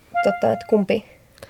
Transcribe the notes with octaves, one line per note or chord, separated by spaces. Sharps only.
F5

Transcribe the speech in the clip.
tota, että kumpi?